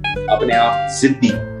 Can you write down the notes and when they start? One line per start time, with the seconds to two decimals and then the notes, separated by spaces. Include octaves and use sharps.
0.04 G#5
0.16 B4
0.27 F#5
0.39 A4
0.50 F5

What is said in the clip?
अपने आप जिद्दी